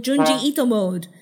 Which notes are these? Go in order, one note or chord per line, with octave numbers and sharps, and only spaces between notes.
D#3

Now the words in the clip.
Junji Ito mode.